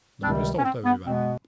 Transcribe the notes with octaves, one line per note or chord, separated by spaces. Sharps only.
C#2 C3 D#3 G3 C4 D4
C#4
C4
B3
B2 G#3 B3 C4